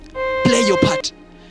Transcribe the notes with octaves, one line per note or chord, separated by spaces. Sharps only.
C5